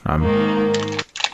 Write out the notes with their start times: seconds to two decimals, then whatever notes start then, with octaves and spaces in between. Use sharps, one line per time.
0.21 G#2 D#3 A#3